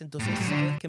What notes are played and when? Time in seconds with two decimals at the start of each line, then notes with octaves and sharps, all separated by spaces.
0.19 A2
0.26 G3
0.33 G#2
0.40 F#3
0.47 D3